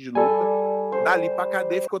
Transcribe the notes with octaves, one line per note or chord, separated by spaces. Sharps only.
G3 A4 G#5
C5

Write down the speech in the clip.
de luta. Dali pra cadeia, ficou